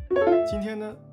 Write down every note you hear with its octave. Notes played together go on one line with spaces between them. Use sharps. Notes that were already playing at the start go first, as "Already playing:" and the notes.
F#4
C#5
A4
F4
E5